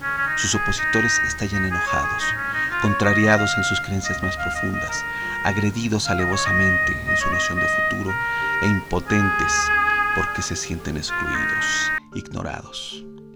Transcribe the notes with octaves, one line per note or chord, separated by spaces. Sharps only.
C#4
C#4
D#4
G#4
D#4
D#4
G#4
C#5
G#4
D#4
C#4
D#4
F4
C#5
D#5
D#5
F5
D#5
D#5
F5
D#5
D#5
A#4
F5
D#5
C#5
D#5
D#5
C#5
D#5
D#5
A#4
G#4
F4
F4
D#4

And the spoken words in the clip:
sus opositores estallan enojados, contrariados en sus creencias más profundas, agredidos alevosamente en su noción de futuro e impotentes porque se sienten excluidos, ignorados.